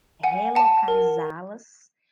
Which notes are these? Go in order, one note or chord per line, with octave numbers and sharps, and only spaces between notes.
F#5 G#5
F#5 A5
A#4